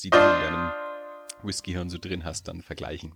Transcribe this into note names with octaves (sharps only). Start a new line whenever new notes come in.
D4 F4 C5 D#5